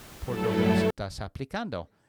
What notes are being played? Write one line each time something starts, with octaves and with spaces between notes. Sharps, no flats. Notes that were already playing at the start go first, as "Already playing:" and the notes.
G2 F#3 A3 E4 A4